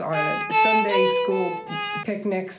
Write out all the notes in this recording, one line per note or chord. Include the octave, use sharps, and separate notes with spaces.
G#4
A4
B4
A4
G#4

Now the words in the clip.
on Sunday school picnics